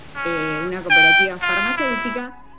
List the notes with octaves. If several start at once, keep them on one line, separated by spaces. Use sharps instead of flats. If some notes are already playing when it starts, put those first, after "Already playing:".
C#4
G5
F4
E4